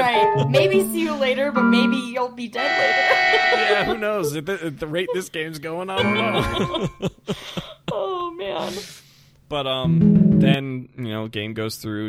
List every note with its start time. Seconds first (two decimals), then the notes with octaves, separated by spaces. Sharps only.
0.14 G#4 A4 D#5 G#5 A5
0.35 A#2 C#3
0.54 G4 D5
0.74 A3
1.56 G3 A#3 B5 D6 F6
2.58 F#4 E5 G5
5.98 A#2 G#3 C#4 F4 G6 C#7 D7
9.84 E3
10.01 G#3
10.15 F#3
10.32 D#3